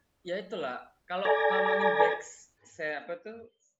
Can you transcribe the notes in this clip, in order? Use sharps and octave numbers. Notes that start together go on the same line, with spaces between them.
A4 D5 G#5 A#5